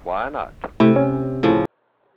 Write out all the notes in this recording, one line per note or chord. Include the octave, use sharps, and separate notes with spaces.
C3 A3 E4
C#4
A2 C#3 F3